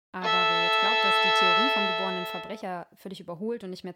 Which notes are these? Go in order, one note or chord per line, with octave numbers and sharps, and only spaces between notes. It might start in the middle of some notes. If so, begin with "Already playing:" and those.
A4 E5